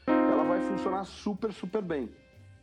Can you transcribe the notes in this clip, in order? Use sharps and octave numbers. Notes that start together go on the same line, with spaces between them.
C4 D#4 F4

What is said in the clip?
ela vai funcionar super, super bem.